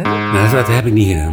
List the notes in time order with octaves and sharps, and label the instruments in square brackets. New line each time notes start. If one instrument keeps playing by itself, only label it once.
[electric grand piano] G#2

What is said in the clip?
Hè? Nou, dat, dat, heb ik niet gedaan.